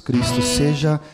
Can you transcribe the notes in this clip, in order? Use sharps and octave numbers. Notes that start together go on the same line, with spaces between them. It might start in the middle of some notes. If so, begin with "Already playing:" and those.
B2
E4
B3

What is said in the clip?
Cristo seja